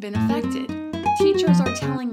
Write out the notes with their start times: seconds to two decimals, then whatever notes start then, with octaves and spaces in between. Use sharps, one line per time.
0.15 A2
0.29 A#3
0.44 C4
0.69 D#4
0.93 E4
1.06 G#5
1.20 G4
1.34 F#4
1.47 F3
1.66 D#5
1.82 C#3